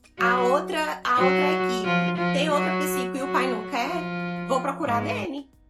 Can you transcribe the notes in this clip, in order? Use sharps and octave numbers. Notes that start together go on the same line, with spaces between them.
F#3 F#4
F#3 F#4
F3 F4
F3 F4
F#3 F#4
F#3 F#4
F3 F4
G#2 G#3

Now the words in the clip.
a outra, a outra equipe tem outra psico e o pai não quer, vou procurar a Dani,